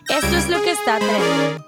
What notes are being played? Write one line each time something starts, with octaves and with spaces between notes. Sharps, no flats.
E6 G6 A#6
C#2 C#3 G3 G#6 D7
G#4
G#3 C5 B5
C#4 G#4 A#4 D5